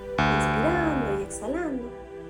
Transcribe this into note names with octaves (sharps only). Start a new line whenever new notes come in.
D2